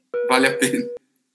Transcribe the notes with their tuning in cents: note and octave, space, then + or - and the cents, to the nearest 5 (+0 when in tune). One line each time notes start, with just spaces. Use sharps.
B4 -35